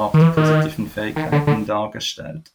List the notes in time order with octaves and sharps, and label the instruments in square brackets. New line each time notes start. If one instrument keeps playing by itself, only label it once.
[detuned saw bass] D#3
E3
D#3
D#3
D3
D3